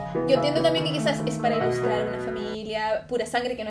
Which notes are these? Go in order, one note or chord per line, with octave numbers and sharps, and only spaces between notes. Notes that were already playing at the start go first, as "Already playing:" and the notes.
Already playing: C#3 D#5
E3 B3
C#3 E5
E3 B3
D#3
A3
D#3
A3
D#5
E5
B2 D#5 F#5
F#3 B3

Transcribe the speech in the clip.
Yo entiendo también que quizás es para ilustrar a una familia pura sangre que no